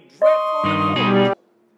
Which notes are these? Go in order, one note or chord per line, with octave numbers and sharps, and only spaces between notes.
D#5 C6 C#6 D#6
G2 D#3 D#4
B2 G3 D#4 G#4